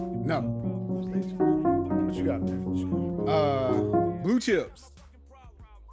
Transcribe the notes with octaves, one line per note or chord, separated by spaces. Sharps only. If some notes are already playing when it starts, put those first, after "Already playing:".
Already playing: F#3 F4
A#2
A#2
F#3
F#3
F#3
D#3 D#4 F#4
F#2 F4
F#3 D#4
F#2
F#3
F#2
F3
G#2
G#2
G#2 D#4 F#4
F3 F4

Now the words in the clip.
No. what? What you got, man? What you got? Uh blue chips.